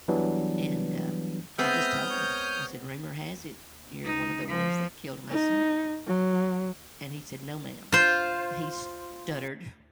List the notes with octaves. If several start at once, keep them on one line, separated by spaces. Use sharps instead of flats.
E3 F#3 G3 B3 D4
G#3 B3 C4 E5 D#6 F6 G6
C#5
D#4
F3
D#4
F#3
F4 C5